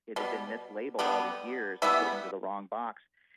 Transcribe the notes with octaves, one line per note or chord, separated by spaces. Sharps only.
B2 G3
D3 G3 B3
E3 G3 B3 E5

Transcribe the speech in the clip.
It had been mislabeled all these years and put into the wrong box.